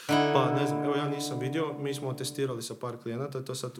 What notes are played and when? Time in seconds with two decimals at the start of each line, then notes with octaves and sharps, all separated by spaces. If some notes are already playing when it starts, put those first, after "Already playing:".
0.09 D3 D#4 E4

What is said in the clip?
Pa ne znam, evo ja nisam vidio, mi smo testirali sa par klijenata, to sad